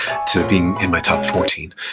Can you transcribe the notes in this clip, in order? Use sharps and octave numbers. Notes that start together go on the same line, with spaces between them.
D5 E5 G#5 A5 C#6
A2 B3 C#4 F4 A#4
B3 B4 B5
B2 G#3 C#4 E4 B4 G#5
A#2 G3 G#3 C#4 D4 E4 B4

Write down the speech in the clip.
to being in my top fourteen.